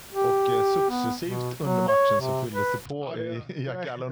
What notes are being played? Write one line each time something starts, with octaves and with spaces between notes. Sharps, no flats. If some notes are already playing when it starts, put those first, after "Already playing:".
G4
B3
B2
F#3
C#5
C3
B4